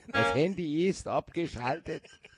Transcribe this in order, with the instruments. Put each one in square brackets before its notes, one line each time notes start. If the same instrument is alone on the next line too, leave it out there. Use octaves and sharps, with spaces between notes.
[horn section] A#3 C#4